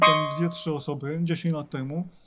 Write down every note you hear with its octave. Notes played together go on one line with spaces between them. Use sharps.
D#5 C6 C#6 D#6